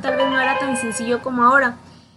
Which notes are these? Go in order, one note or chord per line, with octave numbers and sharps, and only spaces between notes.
D5
B5
C6
G#5
C5